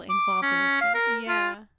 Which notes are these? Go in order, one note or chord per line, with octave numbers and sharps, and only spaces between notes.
D6
C#4
F5
A#4
F4